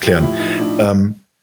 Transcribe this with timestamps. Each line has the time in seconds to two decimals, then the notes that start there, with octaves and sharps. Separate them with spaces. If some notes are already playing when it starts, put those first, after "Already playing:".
0.03 F3 G4
0.22 A2 E4
0.39 F3 D#4
0.57 A2 D4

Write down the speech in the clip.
klären. Ähm,